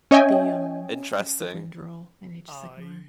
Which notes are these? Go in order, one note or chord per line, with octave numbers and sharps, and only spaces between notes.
C#4 C#5 D#5 E5 G5 G#5